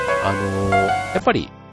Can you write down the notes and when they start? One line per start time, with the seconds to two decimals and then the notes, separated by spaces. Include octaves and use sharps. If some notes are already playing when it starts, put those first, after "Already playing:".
Already playing: B4 C5
0.08 C#5
0.72 F5
0.88 F#5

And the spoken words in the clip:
あの、やっぱり、